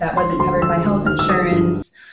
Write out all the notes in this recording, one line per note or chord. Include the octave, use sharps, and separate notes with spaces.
F3 C6
D2 C6
F3 E6
D2
D#3 F6
E6
F#3 D#6
G2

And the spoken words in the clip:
that wasn't covered by health insurance